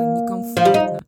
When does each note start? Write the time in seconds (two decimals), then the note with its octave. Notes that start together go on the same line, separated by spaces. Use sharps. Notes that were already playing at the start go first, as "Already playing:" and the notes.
Already playing: A#3
0.57 F3
0.65 G3
0.74 D#4